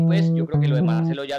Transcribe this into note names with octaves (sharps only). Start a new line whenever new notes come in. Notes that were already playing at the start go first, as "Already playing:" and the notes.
Already playing: E3
D3
F#3
E3